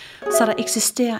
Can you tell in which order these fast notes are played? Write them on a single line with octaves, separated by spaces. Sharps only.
C#5 G#4 F#4 E5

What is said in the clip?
Så der eksisterer